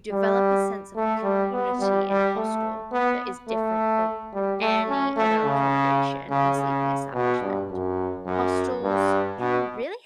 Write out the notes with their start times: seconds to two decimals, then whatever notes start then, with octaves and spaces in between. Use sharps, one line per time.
0.12 G3
0.95 A3
1.23 G3
1.52 B3
1.80 G3
2.08 G3
2.36 A3
2.92 B3
3.48 A3
4.33 G3
4.61 A3
4.89 C#4
5.17 A3
5.45 C#3
6.30 C#3
6.57 C#3
7.14 B2
7.41 G2
7.71 F#2
8.26 F#2
8.83 G2
9.39 B2